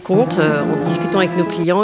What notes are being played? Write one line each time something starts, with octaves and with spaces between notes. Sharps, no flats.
E3
F3 D4
A3
F3
G#3
F3
E3 F4
F3 E4
G#3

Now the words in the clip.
compte, euh, en discutant avec nos clients,